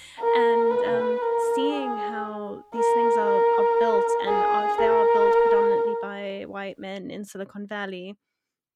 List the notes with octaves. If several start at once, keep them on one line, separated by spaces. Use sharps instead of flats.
A#4
B4
A#4
G#4
A#4
A#4
G#4
A#4